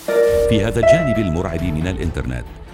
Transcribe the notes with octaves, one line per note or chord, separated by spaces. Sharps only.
A#4 D5
E5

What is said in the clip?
في هذا الجانب المرعب من الإنترنت